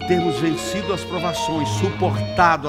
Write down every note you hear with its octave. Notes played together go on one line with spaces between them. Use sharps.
F#5
G#4
F4
C#5
A#4
E5
A#5
G#2
G#3
G#2
D#5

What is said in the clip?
termos vencido as provações, suportado